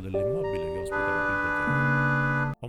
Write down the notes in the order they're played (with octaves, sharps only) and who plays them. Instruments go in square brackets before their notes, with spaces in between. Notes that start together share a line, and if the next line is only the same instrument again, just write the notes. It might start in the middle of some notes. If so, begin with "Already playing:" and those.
[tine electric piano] G4 D5
[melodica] A#5
D4 G#4 B4
[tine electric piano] C#3 A#3